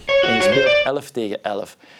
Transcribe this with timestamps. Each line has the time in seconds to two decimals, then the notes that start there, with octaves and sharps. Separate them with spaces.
0.09 C#5
0.23 F#4
0.40 C#5
0.52 C5
0.67 D5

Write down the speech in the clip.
En je mhm. speelt 11 tegen 11.